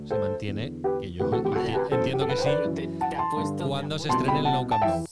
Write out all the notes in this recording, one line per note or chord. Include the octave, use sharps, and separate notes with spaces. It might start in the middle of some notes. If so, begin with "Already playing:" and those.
Already playing: D2 D3
A4 C5
E2 D3
G4 B4
D2 C3 E3 G4 B4
F#4 A4
G4
F#4 A4
G4 B4
F#2 E3 A4 C5
G4
A4
B4
C5
B4 D5
F#2 E3
F#5 A5
A5 C6
G2 D3
C2 B2 A5 C6
G5 B5
F#5 A5
A5
E3 E5 G5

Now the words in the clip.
se mantiene que yo entiendo que sí. Te, ha puesto, cuando se estrene el No Camp No.